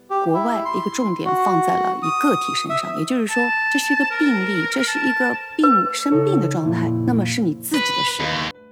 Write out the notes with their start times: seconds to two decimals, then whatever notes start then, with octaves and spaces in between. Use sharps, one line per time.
0.10 G4
0.34 E4
0.65 C6
1.25 F#4
2.03 D#6
2.70 E5
3.30 A5
4.11 A#4
4.88 A5
5.63 B4
6.12 C#3 D#4 A4 C#5
6.64 F2 A#2 E4
7.74 B4
8.20 D#2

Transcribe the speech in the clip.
国外一个重点放在了一个体身上，也就是说，这是一个病例，这是一个病生病的状态，那么是你自己的事。